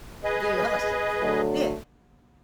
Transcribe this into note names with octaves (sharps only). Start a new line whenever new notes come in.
G#4 B4 D#5
D3 F#3 A3